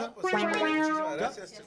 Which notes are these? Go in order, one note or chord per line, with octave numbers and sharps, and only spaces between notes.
F#4
G#3
E4
G#4
D#4